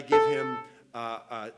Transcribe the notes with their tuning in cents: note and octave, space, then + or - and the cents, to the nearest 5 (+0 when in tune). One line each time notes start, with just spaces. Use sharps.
A4 +5